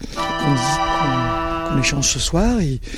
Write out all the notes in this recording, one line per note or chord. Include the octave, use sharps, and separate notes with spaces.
E3 D5 G5 B5